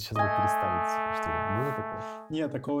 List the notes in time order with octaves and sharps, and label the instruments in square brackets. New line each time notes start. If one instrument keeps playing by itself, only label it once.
[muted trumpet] A3 [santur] D#5 G#5